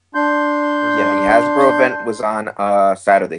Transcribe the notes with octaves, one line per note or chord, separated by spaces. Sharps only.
D4 C6 G6